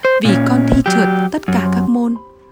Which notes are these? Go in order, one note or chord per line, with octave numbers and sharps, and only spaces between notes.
C5
A#2 C#4
F#3 G4
F#2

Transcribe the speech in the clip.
vì con thi trượt tất cả các môn